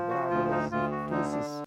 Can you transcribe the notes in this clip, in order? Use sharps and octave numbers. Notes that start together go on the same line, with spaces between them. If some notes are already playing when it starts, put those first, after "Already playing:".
Already playing: F3
F#4
D2 F4
D#4
D2 F4
F#4
D3 D#4
D4